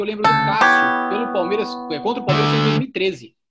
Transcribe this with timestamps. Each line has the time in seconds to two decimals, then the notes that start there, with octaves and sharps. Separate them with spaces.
0.24 D2 C#3 A4
0.61 B3 E4 G4 C#5
2.29 D3 A3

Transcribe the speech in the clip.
eu lembro do Cássio pelo Palmeiras, é, contra o Palmeiras foi em 2013.